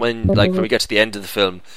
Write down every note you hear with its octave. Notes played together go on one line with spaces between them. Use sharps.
F#2
G3
A2
G#2
F#3